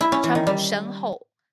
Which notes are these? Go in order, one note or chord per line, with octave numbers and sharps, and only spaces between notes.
E4
C#4
E3
D#3
G3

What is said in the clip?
川普身后